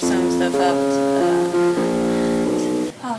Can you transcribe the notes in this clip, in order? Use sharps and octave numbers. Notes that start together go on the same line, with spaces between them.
F2
C#3
F3
F3
A#1
B1